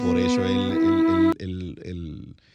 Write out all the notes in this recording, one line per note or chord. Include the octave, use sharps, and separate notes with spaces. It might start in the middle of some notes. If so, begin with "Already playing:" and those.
Already playing: B3
E4